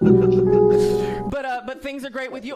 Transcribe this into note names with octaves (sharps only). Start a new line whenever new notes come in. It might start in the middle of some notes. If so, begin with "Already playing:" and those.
B1 B2 G3 G4
G#4